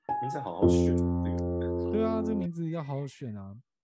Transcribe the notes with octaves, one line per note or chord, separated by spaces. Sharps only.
G#5
F2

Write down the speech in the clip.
名字好好选呢、欸，这个。对啊，这个名字要好好选啊。